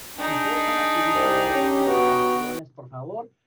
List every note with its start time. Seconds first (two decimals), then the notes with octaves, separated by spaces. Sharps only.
0.18 D4 D#4 G#4
1.15 C2 G4
1.54 C#4
1.86 B3 F#4 G5